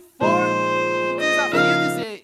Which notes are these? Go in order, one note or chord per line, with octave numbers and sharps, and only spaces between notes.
A#2 F3 G#3 D#4 C5
D#5
C#3 F3 A#3 D#4 F5